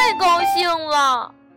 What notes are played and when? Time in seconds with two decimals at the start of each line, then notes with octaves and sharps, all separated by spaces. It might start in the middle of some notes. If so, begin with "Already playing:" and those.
Already playing: A5
0.40 G5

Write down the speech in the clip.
高兴了！